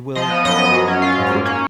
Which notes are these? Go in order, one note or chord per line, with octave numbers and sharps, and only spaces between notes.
F3 D#5
B3
F#2 D#5
F#2
F#3
C#4
F4
G#2
A#3
C#4